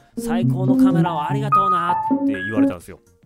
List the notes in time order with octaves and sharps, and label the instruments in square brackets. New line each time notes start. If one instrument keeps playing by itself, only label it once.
[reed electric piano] A#3
C3
C4
E3
A5
C#3
D#6
A5
C#4
G#6
C#4